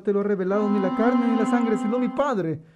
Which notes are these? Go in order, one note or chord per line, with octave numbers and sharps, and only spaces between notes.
B3 C4